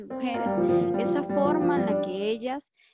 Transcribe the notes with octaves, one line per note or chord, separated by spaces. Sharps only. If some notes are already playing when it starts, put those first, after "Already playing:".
C4
A#3
G3
F3
F3
F3
G3
F3
G3
F3
F3
G3
D4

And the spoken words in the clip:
mujeres, esa forma en la que ellas